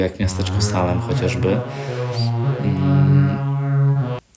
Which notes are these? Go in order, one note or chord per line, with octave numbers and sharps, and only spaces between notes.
F#2
G#2
A#2
C#3
B2
B2
C#3
B2
A#2
C#3
B2
C#3
C#3
C#3
C#3
B2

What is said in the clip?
jak Miasteczko Salem chociażby, mm,